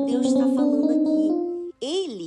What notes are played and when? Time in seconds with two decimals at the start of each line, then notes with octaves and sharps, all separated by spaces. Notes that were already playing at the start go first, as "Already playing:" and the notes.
Already playing: C#4
0.11 B3
0.25 C4
0.36 C#4
0.59 D4
0.83 D#4
1.06 D#4
1.30 F4